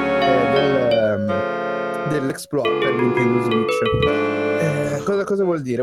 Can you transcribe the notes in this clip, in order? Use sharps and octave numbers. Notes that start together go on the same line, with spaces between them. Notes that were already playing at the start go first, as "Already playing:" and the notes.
Already playing: D2 C#3 F#3 C#4
F5
D5
C#5
C#3 F3 A3
C#3 G#3 B3 D4 F4 A4
G#4
F#4
F#4
A4
B4
A4
G#2 F3 A3 D4 A4
F3